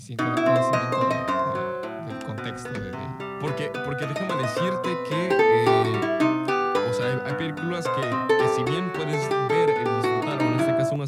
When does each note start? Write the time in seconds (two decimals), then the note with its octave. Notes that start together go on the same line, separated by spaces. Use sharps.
0.19 B2 D#4
0.37 E4
0.46 C4
0.56 C5
0.73 B2 D#5
0.92 C5
1.01 C4
1.10 D#5
1.28 F#2 C5
1.55 F#3
1.83 A2
2.10 C4
2.38 B2
2.65 B3
2.93 C3
3.20 G3
3.47 A2 B4
3.74 B3 B4
4.02 A2 D#5
4.16 D#5
4.29 B3 C5
4.43 D#5
4.56 B2 C5
4.84 C4 B4
5.11 A2 C5
5.30 G4
5.39 B3 A4
5.66 F#2 G4
5.84 F#4
5.94 G3
6.02 E4
6.20 C3 D#4
6.48 B3 G4
6.75 G2 B4
7.02 B3
7.30 G2
7.57 B3
7.85 B2 C5
8.02 D#5
8.12 C4
8.29 A4
8.39 F#2 G4
8.66 F#3 F#4
8.94 E2 G4
9.13 A4
9.22 G3
9.31 G4
9.49 B2 A4
9.67 A4
9.76 B3
9.85 G4
10.03 A2 F#4
10.22 D#4
10.31 G3
10.40 D#4
10.58 F#2 E4